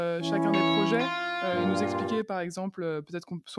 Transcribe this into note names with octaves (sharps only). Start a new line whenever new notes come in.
E3 C#4 E4
C#5
F4
G2 A#2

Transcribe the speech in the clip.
chacun des projets, nous expliquer par exemple, peut-être qu'on